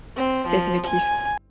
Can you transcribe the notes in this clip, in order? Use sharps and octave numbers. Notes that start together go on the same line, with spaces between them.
C4
F3
G#5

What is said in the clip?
Definitiv.